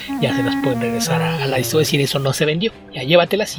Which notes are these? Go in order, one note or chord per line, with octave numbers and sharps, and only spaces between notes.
C#4
A#3
C#4
C#4
A#3
E3
C#3
A#2
A#2
C#3